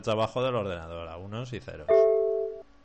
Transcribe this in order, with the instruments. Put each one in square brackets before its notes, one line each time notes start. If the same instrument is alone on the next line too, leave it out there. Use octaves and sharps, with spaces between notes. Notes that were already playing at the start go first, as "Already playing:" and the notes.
[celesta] G4 A4 E5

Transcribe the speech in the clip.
trabajo del ordenador, a unos y ceros.